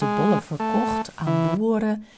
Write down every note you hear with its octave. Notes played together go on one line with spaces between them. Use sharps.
G#3
A3
E3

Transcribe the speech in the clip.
de bollen verkocht aan boeren